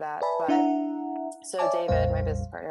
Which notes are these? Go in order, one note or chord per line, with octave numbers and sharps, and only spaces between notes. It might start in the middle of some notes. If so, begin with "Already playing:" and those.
B4 D5 E5 G#5 A5 B5
D4 E4 E5 F#5 A#5
C#5 D5 E5 G#5 A5 D6
B1 F2 A#2 G3 C5 F5